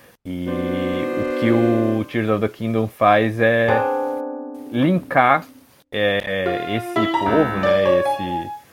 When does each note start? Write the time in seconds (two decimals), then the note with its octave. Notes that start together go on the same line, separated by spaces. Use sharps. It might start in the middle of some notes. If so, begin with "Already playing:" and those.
0.46 B3 D4 F#4 C5
3.68 B3 C4 D4 G#4
6.46 F4
6.96 E4
7.14 A#5
7.26 C#2
7.63 D5
7.85 C#5
8.05 G#5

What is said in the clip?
E o que o Tears of the Kingdom faz é linkar é, esse povo, né? Esse